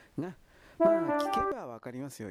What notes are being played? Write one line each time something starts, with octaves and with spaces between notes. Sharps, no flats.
E4
D4
G4